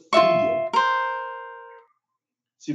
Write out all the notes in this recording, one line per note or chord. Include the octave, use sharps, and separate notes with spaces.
F4 F#4 E5 C#6
A#4 C5